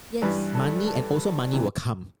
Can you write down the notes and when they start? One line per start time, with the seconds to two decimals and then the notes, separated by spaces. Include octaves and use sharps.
0.22 G2 E3 G3 B4
0.54 A4
0.87 A4
1.53 C3 E3